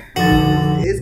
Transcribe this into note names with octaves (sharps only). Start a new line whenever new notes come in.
F1 D3 D#4 F#4 A6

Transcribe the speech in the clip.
es